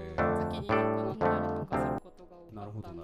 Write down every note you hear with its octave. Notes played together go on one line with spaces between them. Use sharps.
F2 D3 A3 D4
A2 G3 D4 A4 D5
F2 D3 F3 A3
D2 C3 F3 C4